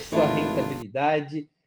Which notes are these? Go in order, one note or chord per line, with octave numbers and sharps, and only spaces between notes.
G#1 D#3 E3 A3 D4 F4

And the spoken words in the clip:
sua rentabilidade